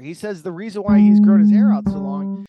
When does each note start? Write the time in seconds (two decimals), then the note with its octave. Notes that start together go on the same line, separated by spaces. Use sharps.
0.88 G#3
1.86 G3